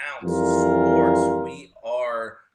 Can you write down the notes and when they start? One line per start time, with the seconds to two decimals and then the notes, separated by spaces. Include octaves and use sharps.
0.23 F2 E3 G3 F4 A#4